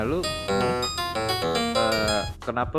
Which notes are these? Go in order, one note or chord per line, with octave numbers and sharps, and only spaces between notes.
D#4
G2
B2
D#6
F4
A2
F#4
E2
A#3
C4
A#4
G#5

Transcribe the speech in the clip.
lu hmm? Eh, kenapa